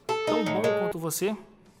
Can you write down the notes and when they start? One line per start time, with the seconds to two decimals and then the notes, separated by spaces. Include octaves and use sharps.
0.09 A4
0.27 D#4
0.46 A2
0.64 G#3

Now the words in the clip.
tão bom quanto você.